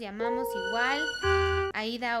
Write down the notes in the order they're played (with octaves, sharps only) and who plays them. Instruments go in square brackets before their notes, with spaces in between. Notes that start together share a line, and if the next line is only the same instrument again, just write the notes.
[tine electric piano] A#4 C5 A#5
[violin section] F#6
[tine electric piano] E2 C6 G#6 [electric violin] G4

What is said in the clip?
y amamos igual. Aida